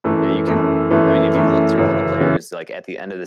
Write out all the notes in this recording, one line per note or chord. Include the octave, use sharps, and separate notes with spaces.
F#2 E3 A3
F#2 E3 A3
F#2 E3 A3
F#2 E3 A3
F#2 C#3 E3
C#3 E3